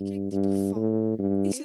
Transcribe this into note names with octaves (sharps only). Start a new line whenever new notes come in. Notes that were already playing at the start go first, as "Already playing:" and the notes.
Already playing: G2
G2
A2
G2